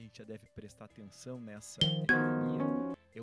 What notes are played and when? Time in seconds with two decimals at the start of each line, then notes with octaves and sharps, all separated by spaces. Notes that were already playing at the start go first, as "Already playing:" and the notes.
1.81 D#3 F3 G7
2.09 D#3 F3 B3 F#4 G#6
2.60 C#4